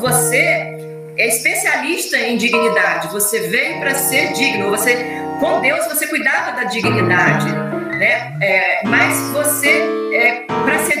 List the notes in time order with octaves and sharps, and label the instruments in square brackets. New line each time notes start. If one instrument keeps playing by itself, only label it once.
[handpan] D#3 A#4 F5
[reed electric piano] D#5 B5 C6 E6
[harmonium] F#2 D#3 A#5
[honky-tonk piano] B5
A#1 A#2 B3 F5 A#5 D#6
D#3 F3 A3
D3 G#3 A#4 D#6 G#6 A6
E4 F4
A#6 B6
[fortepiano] A#2 C#3 A#3
A3 D4 E4 D5
G#1 E2 A3 A#4 D6 E6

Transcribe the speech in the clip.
você é especialista em dignidade. Você veio para ser digno. Você, com Deus, você cuidava da dignidade, né? É, mas você, é, para ser